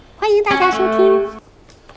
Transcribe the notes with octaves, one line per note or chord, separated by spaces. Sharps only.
C#4
F#4
A3